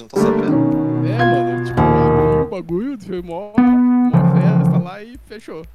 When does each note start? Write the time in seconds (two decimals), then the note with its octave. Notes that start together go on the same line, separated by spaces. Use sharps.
0.16 D3 G3 A3 A#3
0.48 B2 D#3 C#4
1.19 F4 G#6
1.77 A#1 D#2
3.58 B3
4.13 C#3 E3 F3